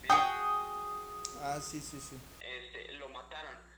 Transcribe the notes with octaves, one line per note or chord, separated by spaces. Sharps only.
F#4 G#4 G5 D#6